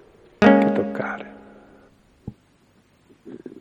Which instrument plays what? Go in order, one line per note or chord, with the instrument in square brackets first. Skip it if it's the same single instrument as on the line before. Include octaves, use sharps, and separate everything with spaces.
[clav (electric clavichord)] G#3 A#3 C#4